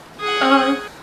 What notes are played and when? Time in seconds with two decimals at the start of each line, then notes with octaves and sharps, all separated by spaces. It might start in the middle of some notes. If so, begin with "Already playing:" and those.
0.20 G#4 F#5 D#6 G#6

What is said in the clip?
嗯，